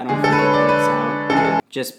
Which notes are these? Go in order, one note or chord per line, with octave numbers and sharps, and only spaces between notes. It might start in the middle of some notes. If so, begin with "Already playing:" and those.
D3 G#3 G#4
A4
B4
C#5
D5
B4
C#3 E3 G#3 A4
G#4
A4